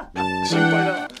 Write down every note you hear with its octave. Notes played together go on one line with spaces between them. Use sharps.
F#2 A5
E3 D4 F#5 G5